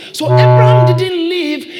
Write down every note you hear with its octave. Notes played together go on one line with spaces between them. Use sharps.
B2